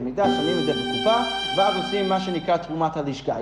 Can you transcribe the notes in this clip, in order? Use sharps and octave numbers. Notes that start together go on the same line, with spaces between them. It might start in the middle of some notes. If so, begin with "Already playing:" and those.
B3 G4 G5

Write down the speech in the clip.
המקדש, שמים את זה בקופה, ואז עושים מה שנקרא תרומת הלשכה.